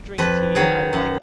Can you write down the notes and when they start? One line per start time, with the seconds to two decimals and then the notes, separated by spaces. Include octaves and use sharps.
0.18 F2 B4
0.55 D#3 F#3 G#4
0.93 F#2